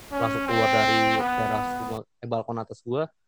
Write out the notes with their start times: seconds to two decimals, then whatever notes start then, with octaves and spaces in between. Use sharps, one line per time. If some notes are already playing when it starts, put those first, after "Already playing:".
0.12 C#4
0.47 C4
1.18 B3